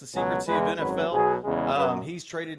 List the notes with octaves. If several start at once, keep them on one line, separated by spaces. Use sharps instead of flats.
C#2 B2 F#3 G#4
E2 E3 G#3 B4
G#1 F#2 F#3 B4
B1 B2 F#3 G#4
E2 C#3 G#3
F#2 F#3 B4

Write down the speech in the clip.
the secrecy of NFL. Um, he's traded